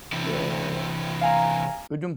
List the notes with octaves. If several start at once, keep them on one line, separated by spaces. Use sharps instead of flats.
C3 E3
F5 G#5 A#5